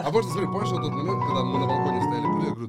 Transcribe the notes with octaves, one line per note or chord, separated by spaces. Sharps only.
B2 B5
C#6
F#3
C#6
B2 C#6
D6
F#3
C#6
B2 C6
B5
F#3 C6
B2 B5
A5
F#3
A5
D3 A#5
F3 G#3 B5